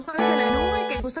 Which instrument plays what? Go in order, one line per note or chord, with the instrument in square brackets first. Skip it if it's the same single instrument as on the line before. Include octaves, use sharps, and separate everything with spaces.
[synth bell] A3 D6 [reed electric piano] A4 D5 F#5 [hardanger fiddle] B4 G#5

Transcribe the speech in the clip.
Jueves de la Nube. Que gusta